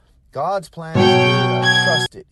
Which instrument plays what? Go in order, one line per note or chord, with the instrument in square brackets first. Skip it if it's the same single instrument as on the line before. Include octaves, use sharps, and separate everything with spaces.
[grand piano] B2 F#3 [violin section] C#5 G5
[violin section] G#6